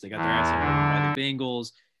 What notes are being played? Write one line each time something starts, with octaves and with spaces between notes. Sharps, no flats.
E2
D3